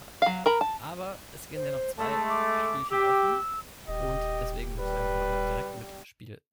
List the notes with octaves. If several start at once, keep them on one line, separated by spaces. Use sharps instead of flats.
F#3 F5
A#4 A#5 B5
A5
C5
G#3 A3 A5
D6
G4 E6
D#1 G4 D#5
G3 B4